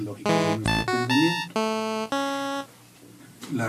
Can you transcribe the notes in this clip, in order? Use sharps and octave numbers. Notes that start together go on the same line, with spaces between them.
E3 G#3
A1 A5
F#4
A5 A#5
A3
C#4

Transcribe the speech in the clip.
lógicos de nuestro pensamiento. La